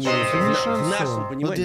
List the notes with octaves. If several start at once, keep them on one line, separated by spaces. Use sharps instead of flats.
C3 C5 D#5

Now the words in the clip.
нет, нет, Это не на- В шансон. нашем, Вот, понимаете,